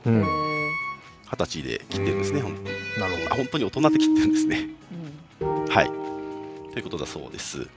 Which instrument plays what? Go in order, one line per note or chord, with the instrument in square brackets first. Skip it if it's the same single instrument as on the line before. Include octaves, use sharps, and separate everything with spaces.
[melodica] C#6
[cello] G2
B4
[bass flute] D#4
[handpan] D#3 G4 A#4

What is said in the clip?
うん。十歳で切ってるんですね。ほんなるほど。本当に大人で切ってるんですね。ーうんはい。ということだそうです。